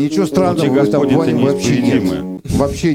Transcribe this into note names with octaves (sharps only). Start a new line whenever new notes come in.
D#3
C#3
G#2
G#2
F#2
F#2
F#2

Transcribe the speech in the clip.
ничего странного в этом плане вообще нет. Вообще